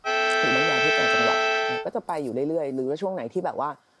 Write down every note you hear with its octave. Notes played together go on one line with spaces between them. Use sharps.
A4 E5 G5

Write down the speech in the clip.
อยู่บ้านยายที่ต่างจังหวัดก็จะไปอยู่เรื่อยๆ หรือว่าช่วงไหนที่แบบว่า